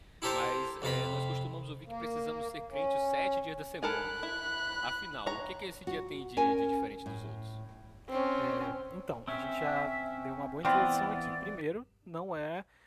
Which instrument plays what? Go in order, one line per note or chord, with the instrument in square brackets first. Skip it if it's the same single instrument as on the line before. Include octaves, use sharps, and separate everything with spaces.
[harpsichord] E4 G4 A4 A#4 C5
F2 C3 F5 B5
[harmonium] A#3
C#4
[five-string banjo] A4 A#4 G#5 [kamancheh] B5 F#6
[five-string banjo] E4
C#5 A#5
[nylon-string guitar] F#4
C#4 A#4 G#5
A2
[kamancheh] C4 C#4
[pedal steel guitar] C4 C#4 [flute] E5
[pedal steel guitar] E3 B3 [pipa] C4 E4 F4 [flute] D5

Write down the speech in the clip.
Mas é, nós costumamos ouvir que precisamos ser crentes os sete dias da semana, né? Afinal, o que, que esse dia tem de, de diferente dos outros? É, então, a gente já deu uma boa introdução aqui. Primeiro, não é